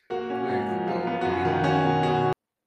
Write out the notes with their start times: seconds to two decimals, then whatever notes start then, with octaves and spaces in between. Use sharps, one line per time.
0.10 A#3 F#4
0.30 C#4
0.48 G#2 F#4
0.68 F3
0.87 F#3 F4
1.07 B3
1.21 F#4
1.25 F#2 F4
1.45 D#3
1.64 C#4 F#4
1.84 B2
2.03 B2 F#4